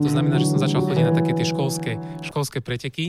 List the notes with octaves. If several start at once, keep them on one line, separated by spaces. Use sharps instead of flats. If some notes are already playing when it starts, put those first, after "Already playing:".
Already playing: D3
E3
F#3
G3
F#3
E3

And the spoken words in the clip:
To znamená, že som začal chodiť na také tie školské, školské preteky.